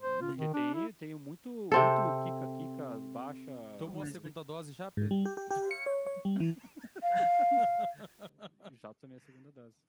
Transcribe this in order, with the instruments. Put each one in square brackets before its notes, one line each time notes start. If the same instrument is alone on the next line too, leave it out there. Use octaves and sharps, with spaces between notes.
[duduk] C5
F4
D#3
D4
E4
[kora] C3 C4 A4
[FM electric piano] G#2
G3
G4
G4
G4
C#7
C#5
C#5
G3
E3
[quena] F5